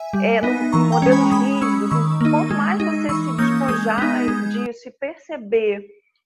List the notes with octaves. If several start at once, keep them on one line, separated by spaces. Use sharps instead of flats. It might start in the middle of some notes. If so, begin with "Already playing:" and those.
Already playing: E5 G#5
G3
B3 D#4
E3 A#5 C#6
G5 A#5
G#3 C#4
G#5 B5
G#3 B5 D#6
C#4 C#6 E6
D#3 C#6 E6
A#3 D#4
G#3
D#4
E3 C#6 E6
A#3 C#4 D#6 G6
G#3 D#6 G6
B3 D#4
G#3